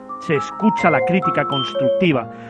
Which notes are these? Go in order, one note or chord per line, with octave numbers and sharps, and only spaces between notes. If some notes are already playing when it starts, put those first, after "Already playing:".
D6
E6
A#5
C7
C5
F#5
E6
G7
C#5